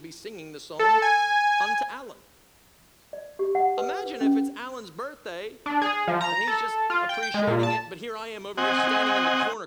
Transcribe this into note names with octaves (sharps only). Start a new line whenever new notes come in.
A4
G#5
D5
G4
F#5
B4
B4
C#4
D4
G#4
F3
A#5
A4
F4
G5
G6
G#3
A#2
A5
C4 D#5 F#5 G#5